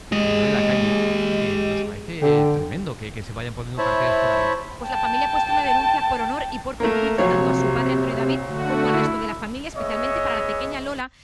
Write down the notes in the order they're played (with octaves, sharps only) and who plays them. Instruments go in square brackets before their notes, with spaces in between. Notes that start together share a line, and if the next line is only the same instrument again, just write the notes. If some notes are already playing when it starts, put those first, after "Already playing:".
[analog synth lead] G#3 [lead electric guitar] G4 D#5
[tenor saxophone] D3 [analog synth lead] G5
[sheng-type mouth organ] E4 C5 C#5 E5 A5 B5
[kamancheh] G5 A5
[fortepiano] A3 A#3 [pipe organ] A#4
[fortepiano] A#1 F#3 C#5 [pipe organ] C3
[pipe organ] D3 A3 F#4
[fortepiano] E4
[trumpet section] B3 G#4 C#5 D#5 E5